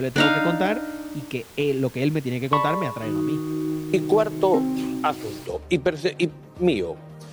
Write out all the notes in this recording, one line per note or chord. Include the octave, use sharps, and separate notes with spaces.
D4 D#4 F5
G#4 D5 A5 B5 C#6
D#3 D#4 F#4
C4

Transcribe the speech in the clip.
le tengo que contar y que lo que él me tiene que contar me atraiga a mí. Y cuarto asunto, y mío.